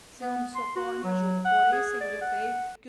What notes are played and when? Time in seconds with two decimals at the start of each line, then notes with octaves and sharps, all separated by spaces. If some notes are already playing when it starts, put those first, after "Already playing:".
0.20 B3
0.55 C6
0.76 F#4
1.04 F#3
1.45 F#5
1.73 G#4
2.01 D5
2.21 F#5